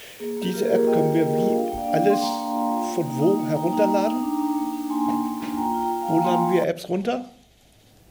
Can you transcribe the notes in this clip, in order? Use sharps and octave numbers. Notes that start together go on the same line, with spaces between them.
A#3 G#4
A#3
G4
F4 A#4
G#4
A#3
A#3 D#5 G5
A#3
F4
A#3
D4 F5
A#3 G5
D5 F5
D4
D4
C6
A#3 G5 A#5
A#3
F4
A#3
A#3
D#4
D#4
A#3
A#3 G5 A#5
D#4
D#4
D#4
D4
D4
A#3
D4
A#3 G#5 C6
A#3
A#3
F4
F4 G5 A#5
F4
G5 A#5
F4
F5 G#5
F4
A#3 G#5 C6
A#3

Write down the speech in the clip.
Diese App können wir wie alles von wo herunterladen? Wo laden wir Apps runter?